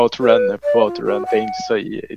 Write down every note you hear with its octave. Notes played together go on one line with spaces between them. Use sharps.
B4
D5
F4
F#4
F#5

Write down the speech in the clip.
Outrun, né? Porque o Outrun tem disso aí.